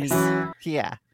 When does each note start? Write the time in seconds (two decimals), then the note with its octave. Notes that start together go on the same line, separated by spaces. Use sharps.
0.11 E3 F#3 C#4